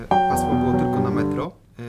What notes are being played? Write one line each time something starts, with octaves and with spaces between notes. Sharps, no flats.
F#3 G5
E2
B2
F#3
G2
D3